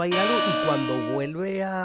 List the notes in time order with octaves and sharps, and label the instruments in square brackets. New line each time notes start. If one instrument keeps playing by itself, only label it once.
[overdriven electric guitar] D#4 D5